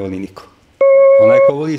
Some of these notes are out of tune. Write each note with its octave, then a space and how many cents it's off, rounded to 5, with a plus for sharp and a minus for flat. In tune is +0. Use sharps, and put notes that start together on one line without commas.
C#5 -25